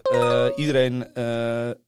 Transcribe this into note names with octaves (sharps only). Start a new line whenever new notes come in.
C5
A#5
D#6
C#5